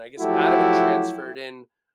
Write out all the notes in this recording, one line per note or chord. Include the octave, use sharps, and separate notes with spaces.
F3 F#3 A3 E4 F#4 G4